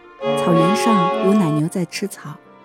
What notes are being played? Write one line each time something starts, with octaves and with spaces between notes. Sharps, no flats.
D3 A#3 G#4 C#5
C#4 F#4 G#4
A3